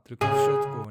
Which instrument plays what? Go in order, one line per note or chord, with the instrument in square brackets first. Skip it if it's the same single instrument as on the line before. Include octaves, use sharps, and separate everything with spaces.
[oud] C#3 G#4